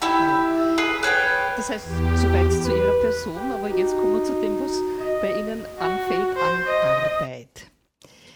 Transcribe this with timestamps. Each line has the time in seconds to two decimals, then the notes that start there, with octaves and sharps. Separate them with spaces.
0.02 E4 G4 E5
0.78 G#4 B4
1.03 B4 C#5 F#5 G5
1.83 E2 G4
2.65 B4
3.36 G4
3.71 D#4 F#4
5.00 D#5
5.78 F#4
6.37 C5
6.66 D#5